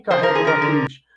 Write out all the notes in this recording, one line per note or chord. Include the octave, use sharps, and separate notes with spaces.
F3 C5
A#4
D3
G#4
D3 A#4
D3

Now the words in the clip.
carrega uma cruz?